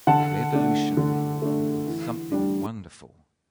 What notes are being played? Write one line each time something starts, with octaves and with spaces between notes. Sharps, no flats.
D3 F#5 A5
A3 D4
D3
A3 D4
E3
G3 D4